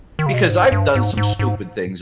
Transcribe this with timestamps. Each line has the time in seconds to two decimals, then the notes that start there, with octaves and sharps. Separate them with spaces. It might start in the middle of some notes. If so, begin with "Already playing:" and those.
0.19 D#3
0.26 C#3
0.34 B2
0.42 A#2
0.50 G#2
0.72 G2
0.95 G#2
1.17 G#2
1.39 G#2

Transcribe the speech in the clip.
because I've done some stupid things